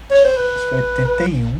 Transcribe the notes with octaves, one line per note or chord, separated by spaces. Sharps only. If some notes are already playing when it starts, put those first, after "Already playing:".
C#5
C5
B4
B4